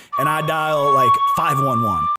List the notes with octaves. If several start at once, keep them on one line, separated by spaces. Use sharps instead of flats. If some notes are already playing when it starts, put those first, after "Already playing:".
D6
C#6
D6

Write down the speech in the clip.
And I dial like 511.